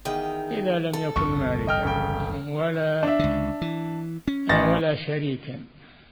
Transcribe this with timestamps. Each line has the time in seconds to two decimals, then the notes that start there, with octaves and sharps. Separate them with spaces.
0.05 E2 D#3 G5
0.93 A4
1.16 G1 C2 F2 C#6
1.67 D#5 G5 F6
1.83 E1 C#3 G5
3.03 D4 E5
3.19 C#2 D3
3.62 E3
4.28 C#4
4.49 A1 A6 A#6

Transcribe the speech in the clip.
إذا لم يكن مالكا ولا ولا شريكا